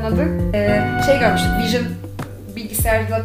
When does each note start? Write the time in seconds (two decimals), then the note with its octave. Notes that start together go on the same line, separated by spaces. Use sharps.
0.12 F3
0.67 G#1 B2 D3 F#5
1.20 F2